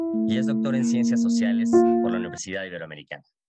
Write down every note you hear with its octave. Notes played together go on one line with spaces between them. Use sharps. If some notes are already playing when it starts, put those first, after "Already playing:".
Already playing: E4
A3
A#3
F4